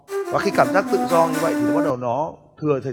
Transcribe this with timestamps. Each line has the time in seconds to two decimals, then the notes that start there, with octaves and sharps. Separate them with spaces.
0.09 G4
0.25 F4
0.40 E4
0.51 C4
0.63 D4
0.74 C4
0.86 B3
1.08 C4
1.33 D4